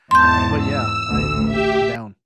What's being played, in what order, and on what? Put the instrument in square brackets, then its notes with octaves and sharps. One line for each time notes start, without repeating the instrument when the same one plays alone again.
[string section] E2 G#2 [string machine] A5 [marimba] C6 G6
[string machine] E6
[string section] A1 D2
[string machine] G4 [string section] E5